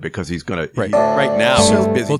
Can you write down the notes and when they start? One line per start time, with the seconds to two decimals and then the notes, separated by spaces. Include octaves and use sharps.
0.93 D2 A2 D5
1.57 G2 A3